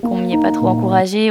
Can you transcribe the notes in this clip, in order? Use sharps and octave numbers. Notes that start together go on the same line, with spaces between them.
A#3
D#4
A#2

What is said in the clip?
qu'on m'y ait pas trop encouragé,